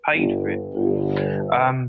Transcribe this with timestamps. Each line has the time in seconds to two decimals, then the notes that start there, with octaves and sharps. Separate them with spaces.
0.14 G1
0.74 G1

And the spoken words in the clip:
paid for it. Um,